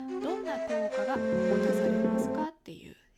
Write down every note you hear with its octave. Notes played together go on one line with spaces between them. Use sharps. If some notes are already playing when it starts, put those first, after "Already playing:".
Already playing: C4
F#4
G#4
A4
E5
D#5
C5
A3
F#3
G#3
A3
A3
A3
C4
A3